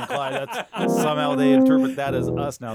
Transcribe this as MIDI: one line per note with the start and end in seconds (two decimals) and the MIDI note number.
0.78 1.03 52
0.78 1.03 53
0.78 1.03 55
0.78 1.03 58
0.78 1.03 60
1.11 1.90 60
2.07 2.43 35
2.07 2.43 40
2.07 2.43 47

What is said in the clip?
and Clyde. That's somehow they interpret that as us now.